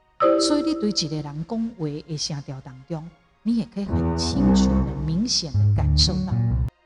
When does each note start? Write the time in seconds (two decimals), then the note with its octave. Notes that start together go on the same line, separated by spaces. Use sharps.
0.20 E4 G4 C5 D5 D#6 E6
3.87 E2
4.37 C2
5.54 G#2
5.77 D2
6.07 F#3
6.32 A#2
6.51 C2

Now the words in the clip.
所以你对一个人讲话的声调当中，你也可以很清楚的、明显的感受到